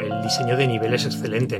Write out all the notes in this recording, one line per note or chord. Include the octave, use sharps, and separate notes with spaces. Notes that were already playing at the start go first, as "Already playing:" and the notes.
Already playing: C#3 F3 A#3 C5 C#5
F5
F#5
F5
A2 E3 A3 D4